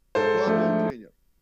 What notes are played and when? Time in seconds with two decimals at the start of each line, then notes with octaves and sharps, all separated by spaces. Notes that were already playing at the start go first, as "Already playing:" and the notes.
0.15 G#2 A4 C5
0.46 F3 A3 D4